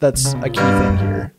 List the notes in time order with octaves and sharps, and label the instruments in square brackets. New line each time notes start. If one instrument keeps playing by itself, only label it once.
[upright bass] C3
C#3
B2
A#2
[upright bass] G#2 [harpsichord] B2 G3 A#3
[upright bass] G2
F2
F#2
G2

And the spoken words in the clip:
That's a key thing here.